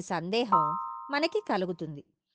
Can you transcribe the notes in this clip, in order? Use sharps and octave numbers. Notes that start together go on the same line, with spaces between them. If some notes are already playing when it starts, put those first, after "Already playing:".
A#5 C6 D#6 E6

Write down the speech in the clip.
సందేహం మనకి కలుగుతుంది.